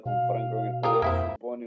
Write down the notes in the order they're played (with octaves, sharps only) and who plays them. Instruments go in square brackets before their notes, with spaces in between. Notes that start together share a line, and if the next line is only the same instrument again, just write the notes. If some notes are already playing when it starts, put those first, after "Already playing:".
[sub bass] B2 [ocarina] F5
[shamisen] F4 G4 A#4 [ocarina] D#6
[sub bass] F2 [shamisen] A#3 E4 C5 [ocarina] E5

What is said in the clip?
con Franco en el poder supone